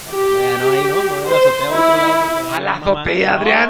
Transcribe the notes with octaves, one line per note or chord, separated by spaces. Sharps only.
G4
C5
E4